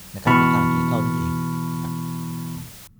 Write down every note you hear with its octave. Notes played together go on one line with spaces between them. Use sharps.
B2 E3 A5 B5 C#6 F6